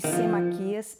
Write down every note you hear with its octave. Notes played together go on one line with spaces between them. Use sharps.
D#3
F3